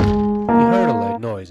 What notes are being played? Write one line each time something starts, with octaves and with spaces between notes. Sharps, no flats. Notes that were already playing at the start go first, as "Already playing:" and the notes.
Already playing: G#3
A#3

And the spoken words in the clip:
He heard a loud noise